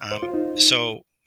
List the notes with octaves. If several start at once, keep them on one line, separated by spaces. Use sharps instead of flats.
C5
F4
D#4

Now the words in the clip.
Um, so